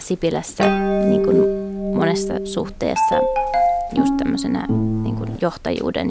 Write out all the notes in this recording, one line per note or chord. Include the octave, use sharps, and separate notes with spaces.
G3 G4 D#5
A5
C5
G#5
F5
C#4
A2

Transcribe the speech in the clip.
Sipilässä niin kuin monessa suhteessa just tämmöisenä niin kuin johtajuuden